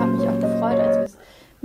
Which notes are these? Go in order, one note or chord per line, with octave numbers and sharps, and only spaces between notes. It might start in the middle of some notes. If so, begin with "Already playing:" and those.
Already playing: A#2 F#3 C#4 C5
C#5
D#5
C#5
D#5
C#5